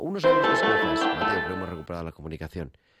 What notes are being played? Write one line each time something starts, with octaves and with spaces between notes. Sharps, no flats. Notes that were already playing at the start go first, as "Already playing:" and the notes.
C4 E4 C5
A3 A4
E3
A3 A4
A3
E4
D4 G4
A3 A4